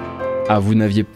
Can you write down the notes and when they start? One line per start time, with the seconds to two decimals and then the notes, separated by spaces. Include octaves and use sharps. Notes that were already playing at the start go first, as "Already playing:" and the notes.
Already playing: F2 C3 F3 A3 C4
0.19 C5